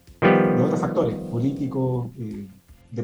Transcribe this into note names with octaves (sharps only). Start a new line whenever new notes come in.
D#3 F3 G3 B3 G4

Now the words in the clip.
de otros factores políticos, eh, de